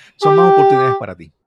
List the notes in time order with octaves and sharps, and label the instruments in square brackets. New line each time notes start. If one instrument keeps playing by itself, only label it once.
[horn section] G4